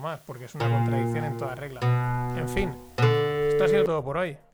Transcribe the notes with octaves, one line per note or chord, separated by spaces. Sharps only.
A#2
B2
B2
D3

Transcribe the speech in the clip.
más, porque es una contradicción en toda regla. En fin, esto ha sido todo por hoy.